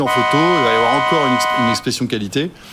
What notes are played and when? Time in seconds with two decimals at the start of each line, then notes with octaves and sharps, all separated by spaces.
0.06 D#5 F#5 B5 C6